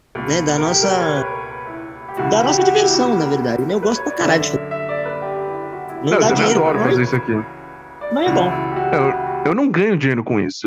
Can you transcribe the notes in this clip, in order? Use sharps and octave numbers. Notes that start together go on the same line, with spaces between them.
C#2 B2
A#4
G4
A#4
C#5
B4
E4
G4
C#2 C#3 E3 F#4
G4
F#4
G4
E4
F#4
F#4
A#4
B4
B4
C#5
D5
F#2 D3 E5
E5
D5
B4
G4
E4
F#4
E4
E4
C#2 C#3 E3 F#4
A#4
B4
C#5
D5
E4
C#2 C#3 E3 F#4
E4
G4
F#4
F#4
G4
F#4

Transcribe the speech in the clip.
né, da nossa da nossa diversão, na verdade, né? Eu gosto pra caralho de fazer. Não eu dá também dinheiro adoro nós, fazer isso aqui. mas é bom. Eu, eu não ganho dinheiro com isso.